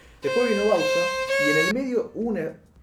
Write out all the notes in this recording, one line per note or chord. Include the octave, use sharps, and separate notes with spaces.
C5
C5
C#5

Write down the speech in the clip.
Después vino Bausa y en el medio hubo una-